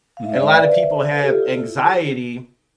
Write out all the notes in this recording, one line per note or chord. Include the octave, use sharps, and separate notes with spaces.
F5
E5
D5
C5
B4
A4
G4
F4
E4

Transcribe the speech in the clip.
And a mm-hmm. lot of people have anxiety,